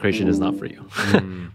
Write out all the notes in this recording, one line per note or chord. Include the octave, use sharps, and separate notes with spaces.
A2
G2